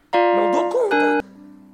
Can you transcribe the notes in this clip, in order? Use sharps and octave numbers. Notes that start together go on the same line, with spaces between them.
F4 D5 F5 A#5
D4 A#4 G#5 F#6